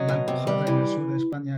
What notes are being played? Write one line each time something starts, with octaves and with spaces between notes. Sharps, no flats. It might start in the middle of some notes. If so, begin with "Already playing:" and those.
Already playing: F#3 D#5
B2
C3
G3
E3